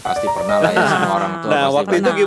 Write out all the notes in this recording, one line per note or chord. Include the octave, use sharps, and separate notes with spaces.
F#5
D5
A#5
D5
D#5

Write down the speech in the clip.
pasti pernah lah ya semua orang tua Nah, pasti waktu itu pernah.